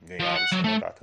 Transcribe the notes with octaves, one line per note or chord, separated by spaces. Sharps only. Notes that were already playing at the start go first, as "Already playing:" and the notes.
F3
F#5
F#3
A3